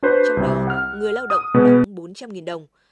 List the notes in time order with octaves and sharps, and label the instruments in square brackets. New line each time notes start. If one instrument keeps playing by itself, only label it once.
[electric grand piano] D4 F#4 B4 C5
C2 C3
F#5 F6
D#6
B2 G#3 B3